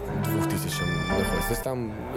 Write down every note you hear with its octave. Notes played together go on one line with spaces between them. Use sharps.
C2 D3
E4
D3 D6 A6
B1 G3 A3 A#3
D1